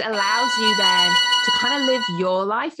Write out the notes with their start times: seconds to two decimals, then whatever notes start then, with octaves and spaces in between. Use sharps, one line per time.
0.16 B5 F#6 B6